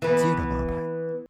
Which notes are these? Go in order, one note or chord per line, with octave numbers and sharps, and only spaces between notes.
E3 B3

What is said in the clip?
接着玩牌，